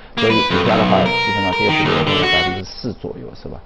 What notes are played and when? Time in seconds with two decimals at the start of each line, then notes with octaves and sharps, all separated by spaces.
0.18 A#3
0.30 B4
0.50 F2
0.65 B1
1.06 A#4
1.53 A#4
1.69 D#3
1.85 D#2
2.07 D3
2.23 F#4